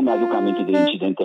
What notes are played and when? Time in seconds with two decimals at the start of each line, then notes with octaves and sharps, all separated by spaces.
0.06 F4
0.72 D4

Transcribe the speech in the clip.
mi-aduc aminte de incidente